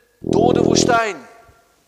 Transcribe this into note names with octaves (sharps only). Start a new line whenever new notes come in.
E1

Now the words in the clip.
door de woestijn.